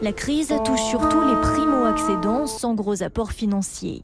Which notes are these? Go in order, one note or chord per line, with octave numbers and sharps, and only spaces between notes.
A3
D#4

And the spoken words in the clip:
La crise touche surtout les primo-accédants sans gros apports financiers.